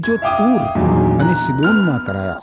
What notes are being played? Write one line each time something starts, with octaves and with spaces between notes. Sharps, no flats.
G#6
E5 F5 G5 D6 D#6
E2 G2 A#2 D#3 F#3
A#5 F#6
B3 F6 F7